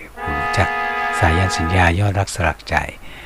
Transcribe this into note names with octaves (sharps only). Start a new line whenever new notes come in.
A#3 B3 G#4